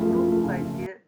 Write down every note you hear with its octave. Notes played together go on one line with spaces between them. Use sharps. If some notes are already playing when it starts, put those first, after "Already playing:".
Already playing: F#2 C#3 F3 A3 F4
F#2
A3
C#3
C#3